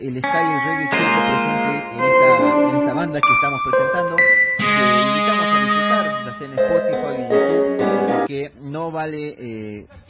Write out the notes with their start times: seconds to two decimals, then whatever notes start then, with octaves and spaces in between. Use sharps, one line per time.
0.24 C#4
0.92 G#3 A#3 F4 C5
2.00 C5
2.42 D4
3.23 D6
3.73 C5
4.18 B6
4.60 G#3 D#5
6.57 G#3 C5 D#5 E5
6.93 B3
7.30 F#3 C#4 G#4 D#5
7.79 G3 G#3 B3 C#4 G4
8.08 A#3 C#4 D#4